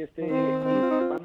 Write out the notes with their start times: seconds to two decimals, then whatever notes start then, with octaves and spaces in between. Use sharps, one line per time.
0.21 F3
0.29 D#3 C4
0.65 D#3 C4
0.74 G3
0.83 F4
0.91 D#4
1.00 F4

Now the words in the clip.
este y van